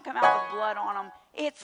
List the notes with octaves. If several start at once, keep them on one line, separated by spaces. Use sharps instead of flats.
C#5 D#5 F#5 G#5 B5 C#6